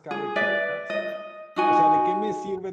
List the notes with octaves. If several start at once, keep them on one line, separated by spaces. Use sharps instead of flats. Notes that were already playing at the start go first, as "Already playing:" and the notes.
G#4
B4 D5 E5
D#5
D#4 F#4 G#5